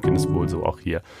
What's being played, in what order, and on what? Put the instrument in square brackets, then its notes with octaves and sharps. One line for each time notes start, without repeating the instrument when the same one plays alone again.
[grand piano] G#1 F#2 D3 F#3 F#4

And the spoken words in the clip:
Kindeswohl so auch hier,